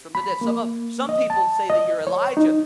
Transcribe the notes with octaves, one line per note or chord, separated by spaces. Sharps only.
B5
A#3
D#5
A5
D#5
C#5
D#4